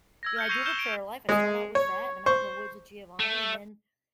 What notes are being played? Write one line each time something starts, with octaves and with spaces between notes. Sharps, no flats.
E6 G#6 A#6
F6 G6 C#7
C#6 G6 A#6 C7 D#7 F7
F6 G6 D#7 E7 G7
A#6 D7
G#3 G#4
C#5
C5 C#6
A3